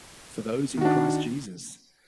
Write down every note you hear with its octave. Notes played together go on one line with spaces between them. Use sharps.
D#3 D4 F#4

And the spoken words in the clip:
for those in Christ Jesus.